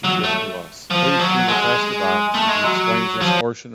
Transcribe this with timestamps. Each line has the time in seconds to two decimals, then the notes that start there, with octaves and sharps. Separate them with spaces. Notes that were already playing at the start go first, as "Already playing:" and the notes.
0.04 F#3
0.24 A3
0.91 F3
1.19 F#3
1.48 G#3
2.35 A3
2.49 G#3
2.64 F#3
3.21 F3